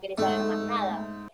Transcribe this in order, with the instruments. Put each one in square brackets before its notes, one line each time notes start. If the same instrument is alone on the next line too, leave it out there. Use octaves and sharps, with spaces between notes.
[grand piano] G#2 [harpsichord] A3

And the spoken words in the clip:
querés saber más nada.